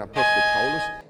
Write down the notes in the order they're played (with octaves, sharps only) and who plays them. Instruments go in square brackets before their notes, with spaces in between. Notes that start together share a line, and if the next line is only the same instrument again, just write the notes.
[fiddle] D#5 G#5